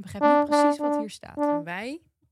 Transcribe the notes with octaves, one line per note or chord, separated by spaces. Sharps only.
D4
D4
D4
D4